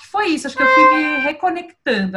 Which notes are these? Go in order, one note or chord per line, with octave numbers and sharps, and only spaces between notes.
C5
G5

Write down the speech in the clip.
que foi isso, acho que eu fui me reconectando,